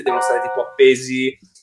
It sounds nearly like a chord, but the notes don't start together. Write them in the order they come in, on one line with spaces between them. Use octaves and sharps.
F#5 A#5 D6 C5 F#6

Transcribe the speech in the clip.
devono stare tipo appesi